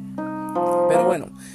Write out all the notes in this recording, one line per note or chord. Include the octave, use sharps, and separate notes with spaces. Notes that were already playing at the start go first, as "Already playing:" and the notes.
D#4
F3
A#3